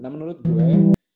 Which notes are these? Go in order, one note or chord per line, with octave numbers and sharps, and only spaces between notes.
E3
E3
G3